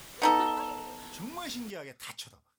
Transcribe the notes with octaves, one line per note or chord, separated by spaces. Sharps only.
B3 D#4 A4